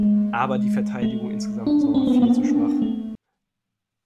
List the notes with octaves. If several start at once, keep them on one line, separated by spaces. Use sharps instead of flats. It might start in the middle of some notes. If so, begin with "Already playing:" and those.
Already playing: G#3 A#3
A3
D4
C#4
C4
B3
A#3
A3